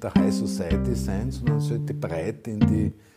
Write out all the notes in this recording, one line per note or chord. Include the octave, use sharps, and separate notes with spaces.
G3 C4
C2 G3
D3
F2 D3 G#3 A#3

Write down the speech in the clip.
der High Society sein, sondern sollte breit in die